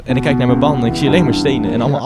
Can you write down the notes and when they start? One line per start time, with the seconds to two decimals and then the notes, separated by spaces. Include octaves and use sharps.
0.09 B2
0.29 B2
0.48 C#2
0.68 B3
0.87 E3
1.07 G2
1.26 G2
1.46 E3
1.65 A#3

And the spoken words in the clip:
En ik kijk naar mijn banden en ik zie alleen maar stenen en allemaal Ja.